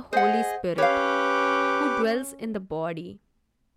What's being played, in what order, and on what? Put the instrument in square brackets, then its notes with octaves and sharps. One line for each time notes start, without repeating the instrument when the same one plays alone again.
[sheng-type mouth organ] G#4 D#5 [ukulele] C5 F#5
[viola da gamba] C#4 [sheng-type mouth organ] G4 [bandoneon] B4 D6 [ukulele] C#5 F5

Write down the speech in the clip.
Holy Spirit who dwells in the body.